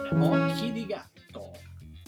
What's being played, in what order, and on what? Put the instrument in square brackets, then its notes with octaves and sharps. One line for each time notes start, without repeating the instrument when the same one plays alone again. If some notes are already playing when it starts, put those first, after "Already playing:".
Already playing: [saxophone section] C#4
[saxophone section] C#3 [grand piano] E3
[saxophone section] C#4